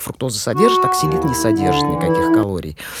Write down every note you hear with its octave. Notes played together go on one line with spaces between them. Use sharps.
F#4
D#2
E4
D3
E3
E4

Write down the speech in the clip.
фруктоза содержит, а ксилит не содержит никаких калорий,